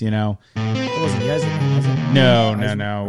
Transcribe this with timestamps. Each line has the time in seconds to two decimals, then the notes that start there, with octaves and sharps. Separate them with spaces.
0.56 A2
0.75 C4
0.88 B4
1.04 G2
1.20 B4
1.42 D#3
1.60 C#3
1.84 C3
1.96 D#2
2.14 F#3
2.35 F5